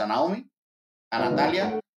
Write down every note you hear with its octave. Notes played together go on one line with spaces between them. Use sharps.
C2 B3 F4 D#5 F6
E3 F#3 B3 D#4
A#5 D7
A3 C#5 F#5